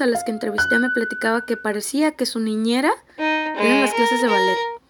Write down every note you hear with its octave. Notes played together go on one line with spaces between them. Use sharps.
F5
F#6
D#4
G#3
A#4
A#4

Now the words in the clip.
a las que entrevisté me platicaba que parecía que su niñera eran las clases de ballet.